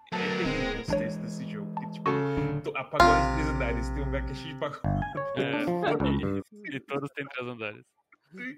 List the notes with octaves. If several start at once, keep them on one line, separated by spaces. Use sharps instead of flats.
F#3 A3 B3 A#4 A5
D1 G#3 C4
B1 E3 G#3 D4 C#5
A5
C#3 F#4 A4 A5
D1 D3 D4
A#1 C3 F4
G1
G#5
C#5
C#3
D4
F3
D3
C#2
G2